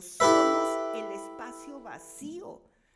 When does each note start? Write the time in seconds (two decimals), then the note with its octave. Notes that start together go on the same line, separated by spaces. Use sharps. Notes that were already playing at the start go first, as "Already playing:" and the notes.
0.20 E4 G4 A4 B4 E5